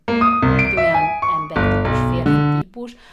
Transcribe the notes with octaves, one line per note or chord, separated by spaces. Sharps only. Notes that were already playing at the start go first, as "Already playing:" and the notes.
A#3
D#6
C2
D7
E5
G#5
C#6
G1
B1
D3